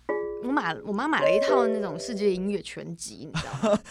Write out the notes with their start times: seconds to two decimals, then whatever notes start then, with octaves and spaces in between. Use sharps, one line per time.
0.09 F4 G#4 D5
1.19 F#4 C#5 D#5
1.48 G4 B4 E5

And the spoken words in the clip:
我买，我妈买了一套那种世界音乐全集，你知道吗？